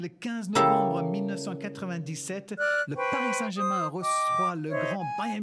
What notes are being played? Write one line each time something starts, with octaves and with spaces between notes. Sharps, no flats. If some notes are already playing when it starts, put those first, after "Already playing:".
C#3 A#3 E4 G4 A4 E5
D5 F6 F#6
B4 C5 G5 C#6
C5 D#6
D#5 G5 D6
D#4 C5 C#5 E5
G#5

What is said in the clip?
le 15 novembre 1997. Le Paris Saint-Germain reçoit le grand Bayern